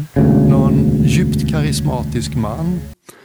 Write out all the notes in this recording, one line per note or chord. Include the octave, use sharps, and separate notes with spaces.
E1 D2 C#3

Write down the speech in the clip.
Någon djupt karismatisk man